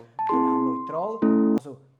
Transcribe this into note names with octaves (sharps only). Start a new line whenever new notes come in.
A5
C4 E4 G#4 C6
A3 C#4 E4 A4